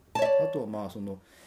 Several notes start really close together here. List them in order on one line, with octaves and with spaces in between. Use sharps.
A5 C#5 E5 D5